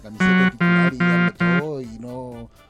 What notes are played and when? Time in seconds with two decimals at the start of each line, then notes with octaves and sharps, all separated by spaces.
0.20 F#3
0.61 F3
1.00 F3
1.40 F3